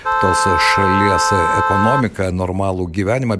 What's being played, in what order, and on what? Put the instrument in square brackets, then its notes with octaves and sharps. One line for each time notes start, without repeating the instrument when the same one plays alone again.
[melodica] A4 C5